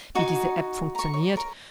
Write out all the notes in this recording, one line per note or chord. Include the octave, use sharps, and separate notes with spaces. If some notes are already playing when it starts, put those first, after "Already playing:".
D#4 F#4 F#5 G#5
A#5 C#6
C#5
A#4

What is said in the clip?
wie diese App funktioniert